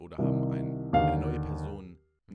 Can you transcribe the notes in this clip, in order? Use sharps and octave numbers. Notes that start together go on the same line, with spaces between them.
C2 C3 D#3
D#2 D3 F5